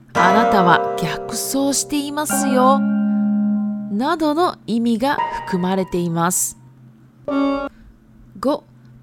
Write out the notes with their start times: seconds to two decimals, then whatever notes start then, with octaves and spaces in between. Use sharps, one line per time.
0.15 G3 A#3 C4 E4 B4
2.30 G#3 C#4 G5 F6
5.18 A#5 B5
7.28 C#4 D5